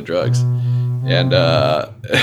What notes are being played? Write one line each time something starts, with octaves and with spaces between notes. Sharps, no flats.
B2
B2
C3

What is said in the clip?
Drugs? And uh,